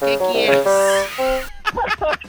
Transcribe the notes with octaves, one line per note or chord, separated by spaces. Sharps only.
C#3
F#3
C2
C#3
G3
C4